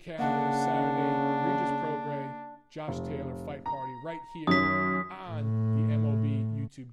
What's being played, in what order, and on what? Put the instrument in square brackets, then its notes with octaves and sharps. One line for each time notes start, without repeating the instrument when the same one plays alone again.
[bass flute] C#3 [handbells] A#3 [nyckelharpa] D4 [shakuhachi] F#5
[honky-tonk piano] F1
A#5
[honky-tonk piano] F#2 D#3 C#4 [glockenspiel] D#6 B6
[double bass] A2